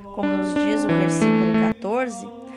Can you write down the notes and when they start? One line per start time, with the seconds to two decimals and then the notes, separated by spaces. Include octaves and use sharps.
0.23 D4
0.56 D4
0.89 E3
1.21 A3
1.54 A3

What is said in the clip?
como nos diz o versículo 14,